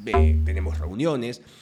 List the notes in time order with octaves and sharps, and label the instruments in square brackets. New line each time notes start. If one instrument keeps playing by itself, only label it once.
[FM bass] D#2